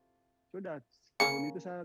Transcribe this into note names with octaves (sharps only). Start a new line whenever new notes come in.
C#3 A#3 C#4 C#7